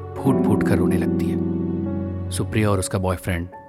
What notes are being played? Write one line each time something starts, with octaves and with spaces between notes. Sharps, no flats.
F3 G3 B3 C4 E4 F#4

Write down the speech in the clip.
फूट फूट कर रोने लगती है। सुप्रिया और उसका बॉयफ्रेंड